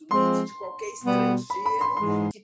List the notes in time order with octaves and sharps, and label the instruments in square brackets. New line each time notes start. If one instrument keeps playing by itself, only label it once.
[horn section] F3 G#3 C4 [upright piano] C6
[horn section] B2 G3 B3
[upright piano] B5
B5
C6
[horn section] G#2 E3 G#3 [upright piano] C6